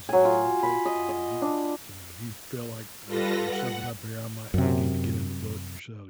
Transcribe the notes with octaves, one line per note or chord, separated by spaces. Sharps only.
F#3 G#5
F4
B5
D#5
D#5
D4
G3 F4 A4 B4 A#6
F#5
F#2 C3